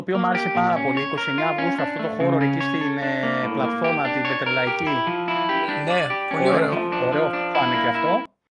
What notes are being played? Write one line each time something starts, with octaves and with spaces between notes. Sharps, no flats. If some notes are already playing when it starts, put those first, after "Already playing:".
A#3
G4
A#2
C#4
C#5
A#4
F4
C#4
D4
A3
C#3
C#4
C#5
A4
D4
A#3
A2
A#3
G4
D4
C#5
A#4
G4
E4
F3
E4
G4
D4
D5
G4
C#4
A3
F3
D4
F3
D4
E4
A#3
E4